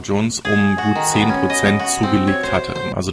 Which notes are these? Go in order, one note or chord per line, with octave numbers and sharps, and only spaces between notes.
G#4
F#4
D#3
B3
C#4
D#5
F#4
C4
C#5
C5
C5